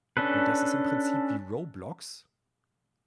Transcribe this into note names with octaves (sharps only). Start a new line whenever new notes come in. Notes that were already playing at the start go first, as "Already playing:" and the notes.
C#4 D4 A4 B4